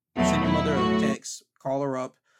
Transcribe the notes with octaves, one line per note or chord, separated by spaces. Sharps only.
E2 B2 F#3 A3
E4
A2 F#3 A3 F#4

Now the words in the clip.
send your mother a text, call her up,